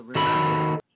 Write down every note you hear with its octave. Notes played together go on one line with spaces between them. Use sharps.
D#3 F#4 A4 B5